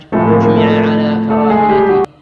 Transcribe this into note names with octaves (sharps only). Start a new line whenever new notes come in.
A2 F3 G#3 A3 C4 A4
A#3 A#4
A#3 A#4
A3 A4
A3 A4
G#3 G#4
G3 G4
F#4